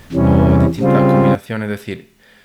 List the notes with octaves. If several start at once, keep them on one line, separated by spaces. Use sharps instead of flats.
E2 C3 E3 G3 C#4
C#3 G3 C4 F4